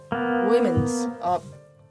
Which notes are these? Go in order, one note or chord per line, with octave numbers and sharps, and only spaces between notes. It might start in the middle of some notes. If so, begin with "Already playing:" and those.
A#3 B3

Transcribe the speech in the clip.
women's uh